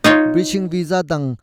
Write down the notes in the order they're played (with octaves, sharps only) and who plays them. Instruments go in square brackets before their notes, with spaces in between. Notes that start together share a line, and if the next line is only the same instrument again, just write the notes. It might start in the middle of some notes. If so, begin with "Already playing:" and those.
[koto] D#4 F4 C#5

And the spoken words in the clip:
bridging visa dang